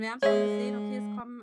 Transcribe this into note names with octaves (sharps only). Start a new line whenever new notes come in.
G#3 C#5 E5